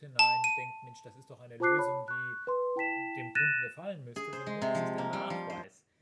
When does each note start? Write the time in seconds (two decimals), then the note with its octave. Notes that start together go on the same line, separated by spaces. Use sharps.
0.19 A5
0.44 D#7
1.60 F4 C5 A5 D6 F#6 C7
1.78 C#5 A5 B5
2.08 C#6 F#6
2.47 B4 C6
2.76 E4 G5 A5 B6 E7
3.35 F#6 A6 A#6 D#7 E7
4.16 G#4
4.33 C5
4.46 G#3
4.62 C3
4.75 F3
4.98 A#3
5.13 G3
5.30 F3
5.50 C5